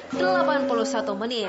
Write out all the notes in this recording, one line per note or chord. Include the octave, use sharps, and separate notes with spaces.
C4 A#4 C#5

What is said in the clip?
81 menit.